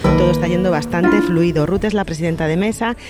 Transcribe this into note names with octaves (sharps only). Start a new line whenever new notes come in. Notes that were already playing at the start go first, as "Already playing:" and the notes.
B1 D#3 F#3 A#3 A#4 B4 A5
D4 E4 F4 B5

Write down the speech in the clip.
todo está yendo bastante fluido. Ruth es la presidenta de mesa.